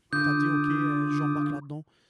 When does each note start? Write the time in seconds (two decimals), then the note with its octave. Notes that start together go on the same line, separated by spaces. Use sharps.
0.13 D3 F4 D6 D#6 G6